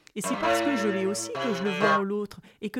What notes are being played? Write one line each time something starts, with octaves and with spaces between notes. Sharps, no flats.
F#2
G2
A2
C3
D3
C3 D#3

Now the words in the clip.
Et c'est parce que je l'ai aussi que je le vois en l'autre et que